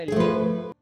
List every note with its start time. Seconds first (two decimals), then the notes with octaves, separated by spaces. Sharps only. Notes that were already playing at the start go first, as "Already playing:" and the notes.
0.08 G#4
0.12 A3
0.16 F3
0.20 B4